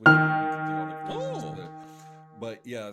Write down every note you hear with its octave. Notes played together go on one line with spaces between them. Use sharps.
D#3 F6